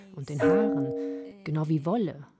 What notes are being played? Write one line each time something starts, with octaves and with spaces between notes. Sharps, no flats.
C#4 A#4 D#5 E5